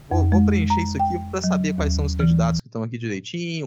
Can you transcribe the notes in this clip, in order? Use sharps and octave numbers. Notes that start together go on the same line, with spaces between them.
F2
G#3
A#5
G5
F#3
D#2
E3